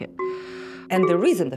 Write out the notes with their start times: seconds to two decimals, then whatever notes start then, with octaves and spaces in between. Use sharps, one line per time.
0.19 F#4
0.96 F#4
1.03 G#4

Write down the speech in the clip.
it. And the reason, the